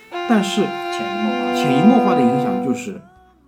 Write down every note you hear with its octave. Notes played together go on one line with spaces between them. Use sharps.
F4 G5
B3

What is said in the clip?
但是潜移默化，潜移默化的影响就是